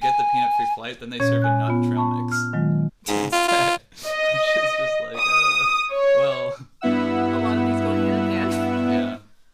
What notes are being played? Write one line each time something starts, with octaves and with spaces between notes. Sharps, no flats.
G#5
A#2 C#4 C#5 G#6
G#5 F#6
B3 F4
A5 B5 C#6
F6
D#3 F#3 G#3 F4
G#2
F4
F4
D#5
D#6
C#5
G2 B3 E4 E5 F#5 E6